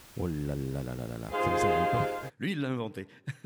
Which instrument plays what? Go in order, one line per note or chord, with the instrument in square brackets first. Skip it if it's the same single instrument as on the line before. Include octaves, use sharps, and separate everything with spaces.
[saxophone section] D#2 D#4 F5 [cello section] F4 G#4 C5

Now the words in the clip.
Oh là là là là là là, ça ne s'invente pas. Lui, il l'a inventé.